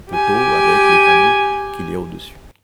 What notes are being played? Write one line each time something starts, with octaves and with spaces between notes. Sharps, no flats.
G4 G#5